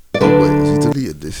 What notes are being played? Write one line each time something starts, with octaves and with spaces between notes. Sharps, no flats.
D5
D2 D3 F#3 D4 B4